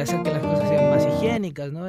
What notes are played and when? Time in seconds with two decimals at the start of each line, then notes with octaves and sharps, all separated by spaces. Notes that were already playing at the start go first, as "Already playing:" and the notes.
Already playing: A#3
0.08 F3 F4
0.25 D#3 D#4
0.43 G2 D4
0.60 G#3 D4
0.78 B2 D4
0.94 D#3
1.12 F#2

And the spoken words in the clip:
hacer que las cosas sean más higiénicas, ¿no?